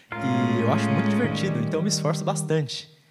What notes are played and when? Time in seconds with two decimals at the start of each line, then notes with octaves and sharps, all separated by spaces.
0.12 A2 G#3 C#4 F4 A#4 F5
1.24 D#3 G3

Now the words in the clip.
e eu acho muito divertido, então eu me esforço bastante.